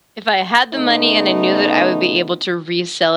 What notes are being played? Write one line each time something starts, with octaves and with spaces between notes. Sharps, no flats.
C#3 A3 B3 D#4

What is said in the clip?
If I had the money and I knew that I would be able to resell